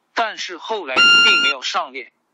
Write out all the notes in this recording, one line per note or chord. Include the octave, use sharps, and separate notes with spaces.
F6